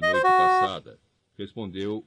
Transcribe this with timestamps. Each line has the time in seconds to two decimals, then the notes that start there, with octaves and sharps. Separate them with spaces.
0.02 D#5
0.13 C5
0.24 F#4